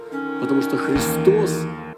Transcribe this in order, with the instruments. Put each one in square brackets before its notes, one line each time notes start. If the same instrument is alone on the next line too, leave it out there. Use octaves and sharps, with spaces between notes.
[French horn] D#3 [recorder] C#4
[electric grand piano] D#2 A#3 [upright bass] E3